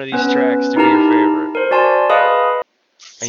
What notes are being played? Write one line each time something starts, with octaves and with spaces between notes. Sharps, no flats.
B3 C#4 B4
D#4 E4 G4 A#4 A5 A#5
A#4 C5
F#4 D5 G#5 A5 C6
G#4 B4 D#5 F5 B5 D#6